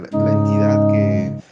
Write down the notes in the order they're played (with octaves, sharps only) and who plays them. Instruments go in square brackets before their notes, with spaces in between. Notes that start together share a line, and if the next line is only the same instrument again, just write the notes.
[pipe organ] G#2 C#3 [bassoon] D#4